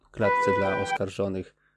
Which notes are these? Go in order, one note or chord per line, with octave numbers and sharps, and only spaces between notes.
B4
G5